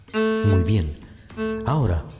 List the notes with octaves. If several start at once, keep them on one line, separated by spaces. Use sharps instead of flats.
A3
A3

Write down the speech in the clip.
Muy bien. Ahora,